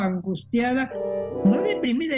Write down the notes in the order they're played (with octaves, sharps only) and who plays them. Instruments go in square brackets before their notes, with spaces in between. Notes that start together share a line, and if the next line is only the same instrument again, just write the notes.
[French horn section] G3 G#3 A4 A#4 D5
D3 E3 B3 C4 F#4 B4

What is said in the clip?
angustiada, no deprimida